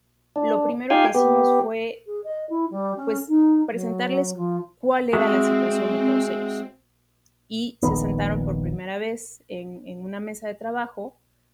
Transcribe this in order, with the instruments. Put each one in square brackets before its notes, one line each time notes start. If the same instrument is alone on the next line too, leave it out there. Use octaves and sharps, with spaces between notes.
[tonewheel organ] D4
D#4 F4 G4 F5 G5 G#5
B3 G4
[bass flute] G#4
D#5
E4
G3
C#4
D#4
F#3
F3
[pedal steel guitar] G#3 F#4 E5 [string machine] C4
[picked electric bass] D#1 A#1 D#3 B3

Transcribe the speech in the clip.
lo primero que hicimos fue, pues, presentarles cuál era la situación de todos ellos. Y se sentaron por primera vez en, en una mesa de trabajo